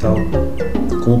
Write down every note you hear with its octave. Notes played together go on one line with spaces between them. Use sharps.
E2 G2 C3 F3 F#3
A1 E4 A#6 E7
D3 C#4 D4 F4 G4 C5
C2 E3 A#4 A6 B6 E7
G3 G#3 A#3 C4 C#4 G4
B1 F4 D#6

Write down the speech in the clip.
tal, como